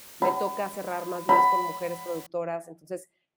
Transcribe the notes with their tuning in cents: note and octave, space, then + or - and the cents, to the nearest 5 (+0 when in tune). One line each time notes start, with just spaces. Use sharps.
B5 +30
B5 +10